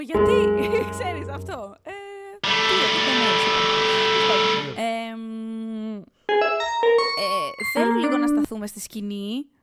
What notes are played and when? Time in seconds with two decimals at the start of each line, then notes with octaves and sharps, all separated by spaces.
0.14 C2 F#2 G#3
2.44 G3 A3
6.29 G#4
6.41 E5
6.60 A#5
6.83 A#4
6.98 C#6
7.17 C#6
7.60 C7
7.77 A#3
8.04 D4